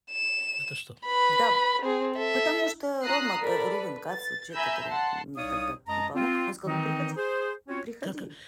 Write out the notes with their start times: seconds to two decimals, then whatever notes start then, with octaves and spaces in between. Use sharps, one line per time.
0.11 E7
1.05 B4 B5
1.82 C4 G#4
2.15 A4 E5
3.03 F4 A#5 D#6 F#6 C7
3.42 A4 A#4 D5 B5
3.77 B4
4.13 A6
4.54 E5 G#5 A#5 B5 E6 G6
4.86 F#5 A5 C6
5.36 C2 D#4 C#5 D5 F5 D#6
5.87 F#2 G#3 D#5 A5 A#5
6.14 C4 F4
6.65 D#3 E3 C4 D#4
7.16 G#4 C5
7.68 C4 C#4 F4 F#4 C#5